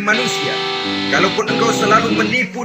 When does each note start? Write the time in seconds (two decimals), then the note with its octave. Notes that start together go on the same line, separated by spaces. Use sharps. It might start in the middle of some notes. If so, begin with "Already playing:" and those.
0.14 B3 G4 A4
0.85 G2
1.48 C#2 G2 C3 E3
1.94 A1 A#3
2.07 G#2 E4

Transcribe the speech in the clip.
manusia, kalaupun engkau selalu menipu